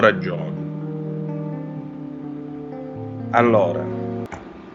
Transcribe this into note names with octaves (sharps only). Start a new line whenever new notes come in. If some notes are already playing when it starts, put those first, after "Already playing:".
Already playing: F#3
D#3
G3
D4
D#3
G3
D4
C4
D3
D3
D3
D3
C4
A2
A#3
F#3
F#3
A#3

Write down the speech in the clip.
ragioni. Allora,